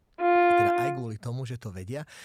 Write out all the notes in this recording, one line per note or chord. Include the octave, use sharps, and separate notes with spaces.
F4